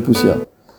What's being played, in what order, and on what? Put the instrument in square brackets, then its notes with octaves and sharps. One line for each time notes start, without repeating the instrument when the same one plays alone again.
[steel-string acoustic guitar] E2 B2 A3 [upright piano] B3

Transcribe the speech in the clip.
poussière.